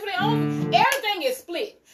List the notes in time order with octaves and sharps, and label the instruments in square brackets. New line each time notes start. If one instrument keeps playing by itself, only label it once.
[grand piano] A2 [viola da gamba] D3
[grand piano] F3 A3